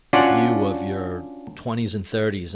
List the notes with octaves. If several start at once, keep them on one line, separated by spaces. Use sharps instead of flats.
C#4 D4 F4 F#4 D5 F#5